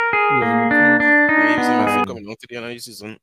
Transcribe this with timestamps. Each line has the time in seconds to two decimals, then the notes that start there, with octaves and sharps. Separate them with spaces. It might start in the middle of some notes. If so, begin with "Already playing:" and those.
Already playing: A#4
0.13 G#4
0.42 A#3
0.71 D4
1.00 D4
1.29 D#4
1.58 B3
1.87 G#4